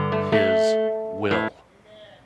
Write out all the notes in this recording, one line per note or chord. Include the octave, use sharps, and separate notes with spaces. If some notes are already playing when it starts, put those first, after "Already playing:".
Already playing: G2 D3
A3
A3
A2